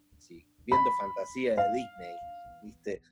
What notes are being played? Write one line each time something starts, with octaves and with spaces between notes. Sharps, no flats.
B5
F5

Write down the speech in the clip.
sí, viendo fantasía de Disney. ¿viste?